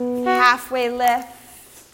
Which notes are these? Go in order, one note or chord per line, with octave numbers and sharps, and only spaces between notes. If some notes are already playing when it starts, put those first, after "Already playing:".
Already playing: B3
F#4